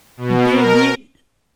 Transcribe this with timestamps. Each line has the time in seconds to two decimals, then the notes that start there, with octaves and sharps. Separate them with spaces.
0.17 B2
0.53 A#4